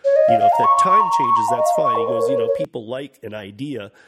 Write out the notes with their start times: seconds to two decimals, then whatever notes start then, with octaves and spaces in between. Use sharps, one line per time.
0.05 C#5
0.16 D#5
0.29 F5
0.40 F5
0.53 A#5
0.64 C#6
0.76 C#6
0.88 C#6
1.00 A#5
1.12 A#5
1.24 C#6
1.36 A#5
1.48 F5
1.57 D#5
1.66 F5
1.75 D#5
1.84 C#6
1.96 A#4
2.08 C#5
2.19 A#4
2.29 C#5
2.38 A#4
2.47 C#5